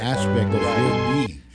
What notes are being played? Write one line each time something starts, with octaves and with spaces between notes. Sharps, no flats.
G2 B4 C#5 G5
A#2 A#3 C#4 A4 G#5 C6
B2 G3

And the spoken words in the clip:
aspect of Right. your being.